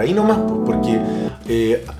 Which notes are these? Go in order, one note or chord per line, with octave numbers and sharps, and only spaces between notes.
B1 A2 E3 A3
B3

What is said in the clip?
ahí nomás, pues, porque eh,